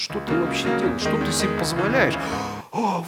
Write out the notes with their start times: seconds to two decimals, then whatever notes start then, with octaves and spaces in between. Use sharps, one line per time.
0.10 C#2
0.27 C#3 F#3 A#3
0.46 C#2
0.65 C#3 F#3 A#3
0.83 E2
1.02 D#3 G#3
1.21 E2
1.40 D#3 G#3
1.57 C#2
1.76 C#3 E3
1.94 C#2
2.13 C#3 E3
2.32 G#2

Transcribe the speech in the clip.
что ты вообще делаешь, что ты себе позволяешь? А,